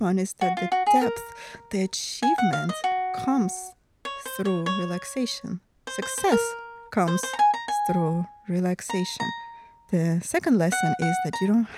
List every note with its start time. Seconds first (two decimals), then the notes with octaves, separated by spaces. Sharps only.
0.41 F#4
0.57 F4
0.72 F#4
0.87 G#4
1.01 A#4
2.23 G#5
2.38 F#5
2.53 F5
2.69 D#5
2.84 F#4
4.05 C#5
4.26 C5
4.45 C#5
4.66 C#5
5.87 C5
6.02 C5
6.18 C5
6.32 A#4
7.08 C5
7.23 C5
7.33 A#5
7.39 G#5
7.54 A#5
7.68 G#5
8.89 A#5
9.20 A#5
10.72 F#5
11.02 F#5
11.33 A#5